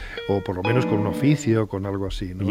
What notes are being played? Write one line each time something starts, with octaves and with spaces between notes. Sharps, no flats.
A#4
F3 A3 A#3 D4 D#4 B4 G#5
D3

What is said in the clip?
O por lo menos con un oficio, con algo así, ¿no?